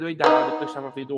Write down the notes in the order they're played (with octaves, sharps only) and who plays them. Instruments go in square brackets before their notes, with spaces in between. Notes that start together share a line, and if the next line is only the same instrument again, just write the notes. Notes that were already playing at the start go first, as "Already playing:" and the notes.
[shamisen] B3 D#4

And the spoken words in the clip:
Doidado, que eu estava vendo